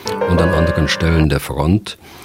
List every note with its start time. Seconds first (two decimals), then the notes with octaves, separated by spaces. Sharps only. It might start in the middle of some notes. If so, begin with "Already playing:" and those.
0.05 G2 A4 B4
0.21 A#4 C5
0.37 E3 B4 C#5
0.53 C5 D5